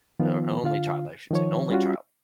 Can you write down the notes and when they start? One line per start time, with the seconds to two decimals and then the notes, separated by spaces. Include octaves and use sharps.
0.20 D#3 F3 B3 F4
0.64 D3 F4 F5
1.31 D#3 F3 C#5
1.70 G3 C#4 F4 F#4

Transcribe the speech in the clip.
Uh, an only child i should say an only child